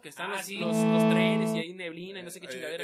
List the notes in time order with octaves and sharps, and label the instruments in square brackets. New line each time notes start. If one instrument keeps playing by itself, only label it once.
[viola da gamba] E3 A3